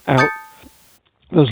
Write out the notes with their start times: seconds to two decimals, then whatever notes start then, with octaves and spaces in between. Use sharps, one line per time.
0.17 A5 D#6 G6 A6 C#7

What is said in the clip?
out those